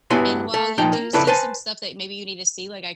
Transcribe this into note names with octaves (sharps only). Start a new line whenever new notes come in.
G2 F#3 B3 E4 G#5 C6
A3
A#2 F3 D#4 G5
A#3
F2 C#3 E4 A4 B4 D5
B4 C5 G#5 A5